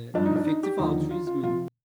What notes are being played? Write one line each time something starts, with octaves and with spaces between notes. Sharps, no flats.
G2 F3 D4
D#4
D4
D#4
G4
D#2 D3 F3 D#4
F4
F4
C3 F3 F4